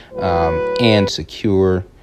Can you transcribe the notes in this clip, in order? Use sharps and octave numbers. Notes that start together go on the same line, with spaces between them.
A2 F#3 B4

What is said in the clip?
um, and secure